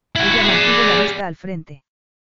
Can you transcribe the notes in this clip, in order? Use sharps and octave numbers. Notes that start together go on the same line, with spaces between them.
E4 F#4
G#4 D5